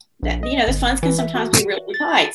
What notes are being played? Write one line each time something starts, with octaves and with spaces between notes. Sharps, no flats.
A#1
D#5
G1
E3
E5
F#4
A6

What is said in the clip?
that you know those funds can sometimes be really tight.